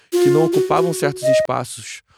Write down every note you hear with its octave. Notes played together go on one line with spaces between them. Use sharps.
F4
F#4
F#4
D#5